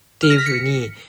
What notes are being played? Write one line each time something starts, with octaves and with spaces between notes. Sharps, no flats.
F6
A#6
B6
C#7